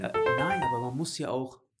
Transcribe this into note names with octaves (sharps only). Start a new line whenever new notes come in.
A4
C5
C5
G5
A#5